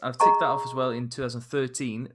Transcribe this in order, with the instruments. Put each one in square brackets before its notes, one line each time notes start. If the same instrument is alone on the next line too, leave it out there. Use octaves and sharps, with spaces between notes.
[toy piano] G#4 D#5 A#5 C#6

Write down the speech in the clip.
I've ticked that off as well in 2013.